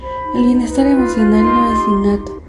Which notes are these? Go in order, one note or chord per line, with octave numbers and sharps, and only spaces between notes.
C5 B5
D#4
D#4
B4
F4
F4
D#4 C6
G4
D#4
G4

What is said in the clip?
El bienestar emocional no es innato,